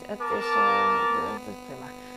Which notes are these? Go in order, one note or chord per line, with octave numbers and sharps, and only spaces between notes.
A#4 A5 D6